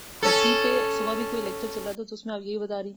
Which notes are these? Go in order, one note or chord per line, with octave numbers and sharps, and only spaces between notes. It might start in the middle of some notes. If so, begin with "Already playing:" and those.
C#4 A4